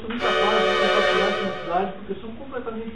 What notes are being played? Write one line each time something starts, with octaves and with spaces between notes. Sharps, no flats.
F#4 A4 C5 D5 D#5 F#5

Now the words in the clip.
são incapazes de compartilhar a felicidade porque são completamente